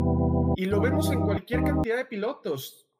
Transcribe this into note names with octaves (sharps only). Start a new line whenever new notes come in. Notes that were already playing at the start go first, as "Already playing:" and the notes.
Already playing: E2 C3 E3 G3 B3
F#2 E3 G3 D#4
D#2 D#3 G3 C4 D#4